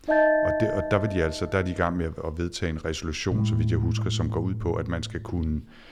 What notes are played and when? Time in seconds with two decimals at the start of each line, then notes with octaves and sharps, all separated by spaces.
0.08 D#4 D#5 E5 A5 G6 A6
3.31 A2 G#3